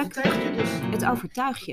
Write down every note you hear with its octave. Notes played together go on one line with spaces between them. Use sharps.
F#3 A3 A#3 C4 D4 E4
F2 A2 C#3 E3 A#3 C4
A#2 F#3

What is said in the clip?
overtuigt je dus. Het overtuigt je.